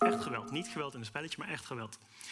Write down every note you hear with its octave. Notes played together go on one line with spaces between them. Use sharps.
A#3 G#4 F5 D#6 E6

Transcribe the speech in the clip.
Echt geweld. Niet geweld in een spelletje, maar echt geweld.